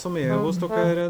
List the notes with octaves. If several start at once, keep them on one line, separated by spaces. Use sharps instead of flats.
D#3
E3 G#3
F#3
F3
A3
E3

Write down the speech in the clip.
som er hos dere